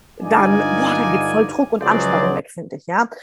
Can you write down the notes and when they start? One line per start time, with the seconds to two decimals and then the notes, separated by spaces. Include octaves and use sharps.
0.21 G2 D3 D#4 F4 D5 G#5
1.81 C#2 F3 F#3 G#4 C5 D5